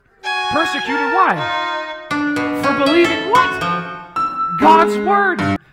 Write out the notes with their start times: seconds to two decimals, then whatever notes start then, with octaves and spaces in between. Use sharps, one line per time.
0.24 F#4 G#5
0.87 A#4 A5
1.36 D#4 F4
2.11 D4
2.36 B2
2.63 C#4
2.86 E5
3.04 A4
3.35 F#4
3.61 F3
4.16 E6
4.62 G#3
5.39 G2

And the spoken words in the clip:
Persecuted. Why? For believing what? God's word.